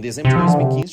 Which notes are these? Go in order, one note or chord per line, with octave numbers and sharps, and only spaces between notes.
C3
F3
D3
C3